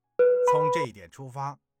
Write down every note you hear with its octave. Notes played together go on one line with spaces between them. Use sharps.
B4
B5